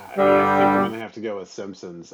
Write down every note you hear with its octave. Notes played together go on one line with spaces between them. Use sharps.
G2 D3 G3